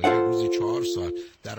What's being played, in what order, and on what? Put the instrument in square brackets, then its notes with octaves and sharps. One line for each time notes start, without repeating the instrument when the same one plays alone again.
[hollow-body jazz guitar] F4 A4 C5 F#5